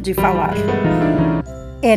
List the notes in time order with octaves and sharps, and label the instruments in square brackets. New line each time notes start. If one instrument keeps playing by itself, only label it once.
[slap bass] E3 [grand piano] G3
[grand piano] G3
[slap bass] G3 [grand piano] G#3
[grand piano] A3 B3
[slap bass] E3 [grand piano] D#4 F4
[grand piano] D4 E4
[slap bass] E3 [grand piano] C#4 D#4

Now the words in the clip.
de falar. É